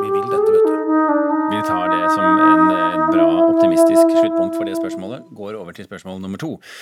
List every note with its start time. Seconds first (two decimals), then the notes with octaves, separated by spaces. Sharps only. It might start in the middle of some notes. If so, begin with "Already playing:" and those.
Already playing: G4
0.37 G#4
0.43 A4
0.65 D#4
0.87 D#4
1.08 D4
1.31 D#4
3.08 E4